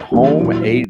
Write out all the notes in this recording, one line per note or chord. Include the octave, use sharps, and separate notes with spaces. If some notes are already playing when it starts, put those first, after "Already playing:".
E3 G3 A#3 D4
A#2 F#3 A#3 E4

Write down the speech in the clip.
home, eight